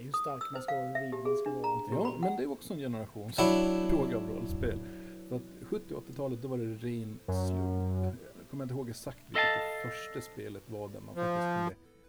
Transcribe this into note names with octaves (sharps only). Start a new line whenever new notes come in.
D#6
E6
C5
F5
E5
G4
G#4
D4
A#5
G4
B5
F#5
F#3 D4 E4
F#2
A4 D#5 F5 G5 A5
F3